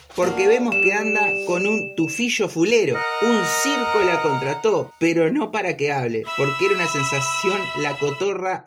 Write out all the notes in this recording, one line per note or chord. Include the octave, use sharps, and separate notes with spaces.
A#3 D4 F#4
G3 E7
A#4 D#5 F#5 A#5
E5 B5 E6